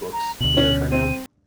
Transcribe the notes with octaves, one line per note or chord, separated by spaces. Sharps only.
A#5
D2 B2 F#7
C#4
C4 D#7